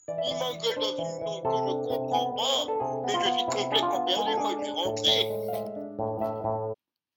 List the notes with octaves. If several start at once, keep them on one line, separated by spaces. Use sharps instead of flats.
E3 D5
E5
E3 D5
E3
B4
D4 C5
E3
E3
C3 A4
D4
C3
B3
B3
C5
D4 B4
A4
C3 G#4
B3
F4
B3
C3 E4
D4 G#4
F4
B3
G#3 G#4
A4
D4 G#4
D4
A2 A4
A2
G#3
F5
G#3 E5
D4
A2
A2 E5
A2